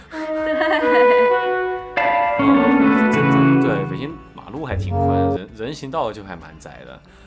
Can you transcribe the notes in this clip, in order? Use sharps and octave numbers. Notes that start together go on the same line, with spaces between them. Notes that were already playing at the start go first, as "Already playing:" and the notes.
D#4
B4
F#4
D5 F5 A5 B5
C#4
A#3 B3 C#4 D4 A4
A3 F#4 A4 B4
C#3 E3 F#4 B4
F#2
C#3 A#3